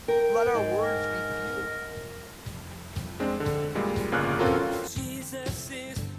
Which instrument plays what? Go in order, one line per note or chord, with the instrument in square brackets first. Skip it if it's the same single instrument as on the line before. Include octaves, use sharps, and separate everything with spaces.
[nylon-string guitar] A#4 [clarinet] G5
[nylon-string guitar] G#2
[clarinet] A#4
[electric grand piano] G#3 C4 D4
D3
A#2 G3 G#3
G1 A#2 C#3 F6 F#6
C4 C#4 F4 F#4 A4 A#4
F4